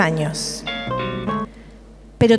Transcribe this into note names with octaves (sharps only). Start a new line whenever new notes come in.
C#5 F5
B1 C5
G3 F#4
D2 G#3 A3 C#5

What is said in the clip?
años. Pero